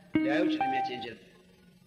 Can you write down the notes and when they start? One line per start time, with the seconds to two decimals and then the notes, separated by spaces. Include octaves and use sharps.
0.15 D#4
0.61 G5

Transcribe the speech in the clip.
لا يجلد مئتين جلدة